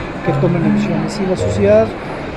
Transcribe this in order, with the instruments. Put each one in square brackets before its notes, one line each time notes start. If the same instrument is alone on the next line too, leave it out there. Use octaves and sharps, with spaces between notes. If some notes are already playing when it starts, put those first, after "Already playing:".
[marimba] C#3 B4 C#5 D5 G5 A6
G#3 D4
E2 G#2 A#4 C5 D#5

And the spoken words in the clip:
que tomen acciones. Y la sociedad,